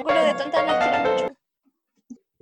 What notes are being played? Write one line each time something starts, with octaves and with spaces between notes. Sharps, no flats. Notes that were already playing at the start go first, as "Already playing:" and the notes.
C#5 F5
C#5 F5
D#5 F#5
F5 A5
F5 A5
A4 C5